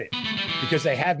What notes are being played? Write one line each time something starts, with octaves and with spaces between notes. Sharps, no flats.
B3
A3
G3
E3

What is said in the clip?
it because they have